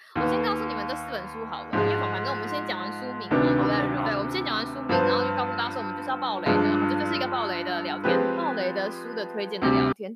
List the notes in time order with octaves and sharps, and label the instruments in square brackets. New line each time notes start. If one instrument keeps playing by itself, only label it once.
[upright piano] D#2 D#3 B3
G#2 F3 G#3
D2 C3 D#3 B3 D4
G2 F3 B3 F4 C5
G2 F3 G#3 D4 F4
F3 G#3 C4 G4 B4
D2 C3 G3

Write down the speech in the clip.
我先告诉你们这四本书好了，因为反反正我们先讲完书名嘛，对不对？对，我们先讲完书名，然后就告诉大家说，我们就是要爆雷的，好，这就是一个爆雷的聊天，爆雷的书的推荐的聊天。